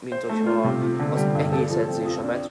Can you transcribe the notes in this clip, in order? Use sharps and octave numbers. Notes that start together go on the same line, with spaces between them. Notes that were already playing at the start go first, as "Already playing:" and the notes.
C5
A3
F4
C3
F4
D3
G3
G2
A4
F3
C4
F2
D4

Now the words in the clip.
mint hogyha az egész edzésemet